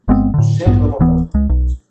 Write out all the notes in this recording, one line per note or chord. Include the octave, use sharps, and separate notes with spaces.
G1 G#3 B3 C4
A2 D3
A1 G2 B3
D1 E3 B3
C#2 G#3
B1